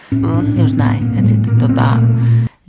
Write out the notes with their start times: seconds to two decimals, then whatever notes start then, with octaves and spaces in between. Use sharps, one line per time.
0.12 A2 C#4
0.33 A2 D4
0.56 A2 C4
0.73 C4
0.79 A2 B3
1.01 A2 A#3
1.18 G3
1.24 A2 G#3
1.47 A#2 A#3
1.58 B3
1.69 A#2 C4
1.81 A#3
1.91 A#2 A3
2.14 A#2